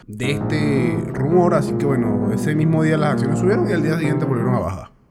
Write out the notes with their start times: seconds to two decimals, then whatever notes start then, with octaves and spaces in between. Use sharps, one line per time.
0.23 G#2
0.40 A#1
0.59 A3
0.77 E3
0.96 C3
1.14 C2
1.32 G#3
1.49 F3
1.68 A#2
1.86 B1
2.05 B3
2.22 G3
2.40 A#2
2.59 B1
2.76 A#3
2.95 G3
3.13 A#2
3.31 A#1
3.50 G#3
3.67 F3
3.85 E3
4.04 C3
4.22 C4
4.40 G3